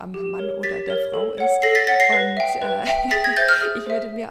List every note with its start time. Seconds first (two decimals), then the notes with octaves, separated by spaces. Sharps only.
0.14 G4
0.39 A#4 C#5
0.63 G4 A6 B6
0.88 A#4 C#5
1.14 A4
1.38 C#5 F#5
1.62 A4 A#6 C7
1.75 A6 B6
1.87 C#5 F#5 A6 B6
2.00 A#6 C7
2.12 B4
2.37 E5 G5
2.62 B4
2.87 E5 G5
3.11 G#4 A6 B6
3.24 G#6 A#6
3.36 C5 E5 G6 A6
3.48 F6 G6
3.62 G#4
3.86 C5 E5